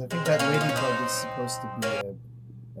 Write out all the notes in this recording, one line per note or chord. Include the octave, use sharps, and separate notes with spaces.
G#3 C4
A#3 C#4
A#3 C#4
F4
D#4
C#4
C4 D#4
A#3 C#4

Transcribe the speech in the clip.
I think that Ladybug is supposed to be a,